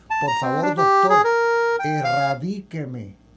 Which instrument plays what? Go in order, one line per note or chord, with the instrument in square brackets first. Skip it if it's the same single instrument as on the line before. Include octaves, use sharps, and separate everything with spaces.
[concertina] A5
A#5
C4
D4
G4
G#4
A#4
G5
F5